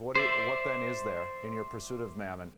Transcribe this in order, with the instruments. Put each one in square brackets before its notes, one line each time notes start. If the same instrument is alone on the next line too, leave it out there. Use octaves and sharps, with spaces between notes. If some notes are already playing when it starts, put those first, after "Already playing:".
[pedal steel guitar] C5 D5 E5